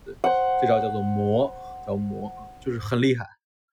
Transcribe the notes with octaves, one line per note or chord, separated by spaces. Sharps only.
C5 F#5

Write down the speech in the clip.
对，这招叫做磨，叫磨啊，就是很厉害。